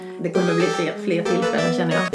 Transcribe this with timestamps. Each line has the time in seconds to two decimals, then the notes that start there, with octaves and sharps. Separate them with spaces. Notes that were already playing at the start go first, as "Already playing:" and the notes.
Already playing: F#3
0.27 G3
0.35 G4
0.48 G#4
0.60 G4 A4
0.93 G#3
1.25 A#3 G4 A4
1.42 A4 B4
1.58 B3 D5 E5
1.91 C#5 D#5